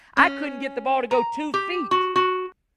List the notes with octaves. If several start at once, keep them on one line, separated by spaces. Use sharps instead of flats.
C#4
A#5
G4
F#4
F#4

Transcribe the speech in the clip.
I couldn't get the ball to go two feet.